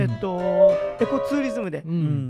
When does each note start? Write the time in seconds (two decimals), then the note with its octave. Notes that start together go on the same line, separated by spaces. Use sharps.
0.08 E4
0.38 G3 A#4
0.69 C3 E3 F3 D#4
0.99 C#3 G#3 B4 C#5
1.28 D#4 C#5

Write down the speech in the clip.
えっとエコツーリズムでうん。